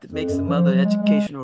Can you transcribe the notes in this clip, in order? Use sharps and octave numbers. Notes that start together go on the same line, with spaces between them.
F2
F#2
F3
F#3
G#3
G#3